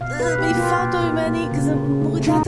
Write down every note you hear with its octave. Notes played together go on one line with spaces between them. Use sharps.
B2 F5
B4
B2
G4
A#3
F4
A#2
A#2
A#3
C#3
C#3
A3
B2 D#4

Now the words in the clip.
אה, מעיפה אותו ממני, כזה מורידה את